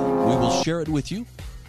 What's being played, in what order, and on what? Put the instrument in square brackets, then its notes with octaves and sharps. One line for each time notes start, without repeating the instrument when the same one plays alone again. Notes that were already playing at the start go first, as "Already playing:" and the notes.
Already playing: [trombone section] C#3 F3 G#3 C4
[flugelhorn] F#3